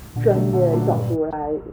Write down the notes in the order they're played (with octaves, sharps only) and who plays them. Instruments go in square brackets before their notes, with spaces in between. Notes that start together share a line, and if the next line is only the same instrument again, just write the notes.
[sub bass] A#2 [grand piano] D3
[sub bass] B2 [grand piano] F#3 A3 D4
[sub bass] A#2 [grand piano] D3
[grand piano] F#3 A3 D4
G2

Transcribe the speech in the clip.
专业角度来